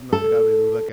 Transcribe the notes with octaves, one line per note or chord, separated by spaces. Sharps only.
A4